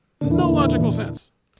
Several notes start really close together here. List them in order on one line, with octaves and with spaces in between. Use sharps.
D3 A#2 E2 E3